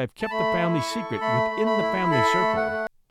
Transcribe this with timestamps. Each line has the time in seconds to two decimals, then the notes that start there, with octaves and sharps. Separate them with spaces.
0.21 A5
0.31 A3 B5
0.61 E4
0.77 C#6
0.91 A4
1.21 A3 B5
1.51 A3
1.66 B5
1.82 E4
2.11 A4 B5
2.41 A3
2.56 F#5
2.71 A3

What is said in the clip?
have kept the family secret within the family circle.